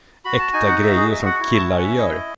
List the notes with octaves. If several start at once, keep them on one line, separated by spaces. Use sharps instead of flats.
F#4 B5
A5
D#4 G#5
F#5
F#4 E5
G#4
F#4 E5
F#5
E4
A5
C#4
F#5
E5
E4 D#5